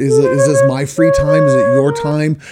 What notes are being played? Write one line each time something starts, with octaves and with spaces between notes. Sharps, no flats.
A4
C5
C#5
C5
C#5
C#5
C#5
A#4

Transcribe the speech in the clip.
Is it is this my free time? Is it your time?